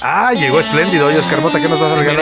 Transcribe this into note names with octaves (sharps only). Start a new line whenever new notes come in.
C#4
A3
C#4
F2
D#4
D4
F#4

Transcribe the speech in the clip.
Ah, llegó espléndido. Oye, Oscar Mota, ¿qué nos vas a Se regalar?